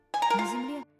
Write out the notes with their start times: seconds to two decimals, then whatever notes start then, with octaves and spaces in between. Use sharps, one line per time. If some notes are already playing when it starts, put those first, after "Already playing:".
0.14 G#5
0.22 A#5
0.30 A#4
0.39 F4